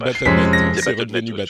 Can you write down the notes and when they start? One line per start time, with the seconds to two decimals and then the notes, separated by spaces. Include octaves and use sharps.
0.15 C7
0.25 F2 C3 F3 G#3 C#4 B6
0.53 A#6
0.82 A#6